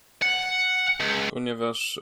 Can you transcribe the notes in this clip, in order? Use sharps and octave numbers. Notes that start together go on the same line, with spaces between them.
F#5
C#2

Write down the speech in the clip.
Ponieważ...